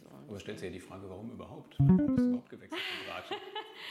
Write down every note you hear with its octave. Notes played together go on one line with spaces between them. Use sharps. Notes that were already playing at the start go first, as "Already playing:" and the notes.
C#3
F#3
D4
C4
B3